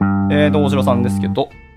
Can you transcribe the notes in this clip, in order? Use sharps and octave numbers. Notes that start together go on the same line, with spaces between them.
G2